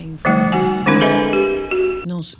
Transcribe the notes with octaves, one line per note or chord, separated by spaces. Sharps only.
D3 F3 G3 A3 D#4
F#4 F#5 G#5
D3 G#3 C4 D4 E4 A#4
G#4 A4 B4 D#5 E5 G#5
G4
F#4